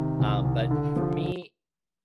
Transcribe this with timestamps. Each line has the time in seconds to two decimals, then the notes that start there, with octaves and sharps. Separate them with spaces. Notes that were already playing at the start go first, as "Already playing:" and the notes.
Already playing: C3 D#3
0.20 C2
0.45 C2
0.71 D3
0.96 F3